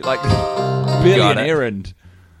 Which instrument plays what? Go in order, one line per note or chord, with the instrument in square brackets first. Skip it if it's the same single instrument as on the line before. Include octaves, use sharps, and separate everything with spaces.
[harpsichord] F3 F4
G#4
F3 D#4 G4
C2 F4
C2 D#4
F4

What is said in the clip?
Like, it's You barely an it. errand.